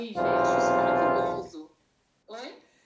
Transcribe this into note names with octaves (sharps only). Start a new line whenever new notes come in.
B1 E2 C3 F4 C5